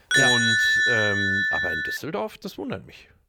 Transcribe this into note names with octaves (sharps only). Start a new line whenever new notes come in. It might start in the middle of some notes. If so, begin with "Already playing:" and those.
F#6 A6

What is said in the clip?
Ja. Und ähm, aber in Düsseldorf, das wundert mich,